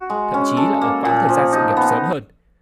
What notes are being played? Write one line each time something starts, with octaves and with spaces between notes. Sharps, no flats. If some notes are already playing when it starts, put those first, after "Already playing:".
Already playing: F#4
G#3
C#4
A4
A#3
A#2
F3
D#4
B3